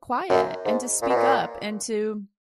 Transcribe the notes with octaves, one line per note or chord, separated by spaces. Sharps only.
F#2
G#2
A#2
B2
A#2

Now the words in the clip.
quiet and to speak up and to